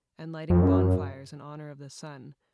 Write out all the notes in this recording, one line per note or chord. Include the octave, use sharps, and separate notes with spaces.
F2
F#2